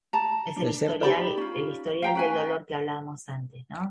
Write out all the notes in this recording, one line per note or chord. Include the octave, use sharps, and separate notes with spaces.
A5 A#5
D4
D#4 G4 D5 B5
C#4 F4
F5 G5 A#5
C#4 B4 G#5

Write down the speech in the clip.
Es ¿no el cierto? historial, el historial del dolor que hablábamos antes, ¿no?